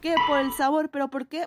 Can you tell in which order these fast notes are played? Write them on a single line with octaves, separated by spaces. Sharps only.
B5 A4 D6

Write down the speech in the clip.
qué? Por el sabor, pero ¿por qué?